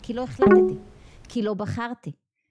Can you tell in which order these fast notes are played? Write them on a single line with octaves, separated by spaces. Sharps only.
G4 G#3 F#4